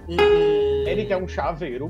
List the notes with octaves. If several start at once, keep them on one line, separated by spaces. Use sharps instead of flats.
G#4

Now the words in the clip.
um. um... Ele quer um chaveiro,